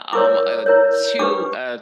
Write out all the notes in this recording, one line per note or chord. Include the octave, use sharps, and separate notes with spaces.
E4 A#4 C#5 D6
E4 A#4 C#5
D4 G4 B4 D6